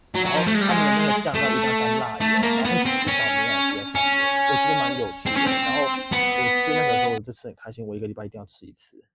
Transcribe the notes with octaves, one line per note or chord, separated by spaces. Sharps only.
F#3
F#3
F3
A3
G#3
G3
G#3
A3
A3
A#3
B3
C4
C#4
C#4
C4
C#4
C4
B3